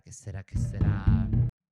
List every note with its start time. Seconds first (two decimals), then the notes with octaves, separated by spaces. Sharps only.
0.55 A#2
0.81 G#2
1.07 A2
1.33 A#2